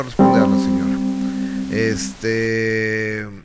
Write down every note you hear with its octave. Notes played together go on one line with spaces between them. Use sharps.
G3 C4